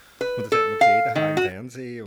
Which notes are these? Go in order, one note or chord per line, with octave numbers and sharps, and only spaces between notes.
B4
A4
F5
D#3
F#4